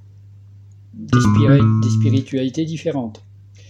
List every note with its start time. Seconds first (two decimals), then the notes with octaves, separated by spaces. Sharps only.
1.13 B2
1.24 G#2
1.36 A2
1.48 C#3
1.60 A2